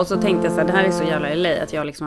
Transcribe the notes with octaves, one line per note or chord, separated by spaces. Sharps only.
F3 A3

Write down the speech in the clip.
Och så tänkte jag så här, det här är så jävla LA att jag liksom